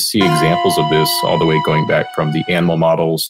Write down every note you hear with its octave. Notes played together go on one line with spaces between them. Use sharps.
F4 B5
F#5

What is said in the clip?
see examples of this all the way going back from the animal models